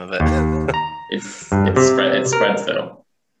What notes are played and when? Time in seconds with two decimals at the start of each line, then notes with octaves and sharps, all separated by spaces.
0.20 D#2
0.74 A#5
1.52 G2
1.76 C3
2.33 A#4